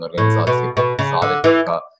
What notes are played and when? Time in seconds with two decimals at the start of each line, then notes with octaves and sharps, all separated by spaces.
0.18 A2
0.47 B2
0.77 B2
0.99 C#3
1.22 D3
1.44 E3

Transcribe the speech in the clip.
na organizacije poput Savetnika